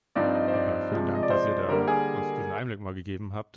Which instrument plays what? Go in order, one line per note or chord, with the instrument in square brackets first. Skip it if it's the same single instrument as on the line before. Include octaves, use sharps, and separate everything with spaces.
[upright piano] G2 F3 C4 D#4 [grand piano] D5
[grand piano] D#5
C5
D5
[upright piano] C3 F3 G#3
[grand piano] D#5
D5
C5
[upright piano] D3 G3 A#3 [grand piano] A#4
[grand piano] G#4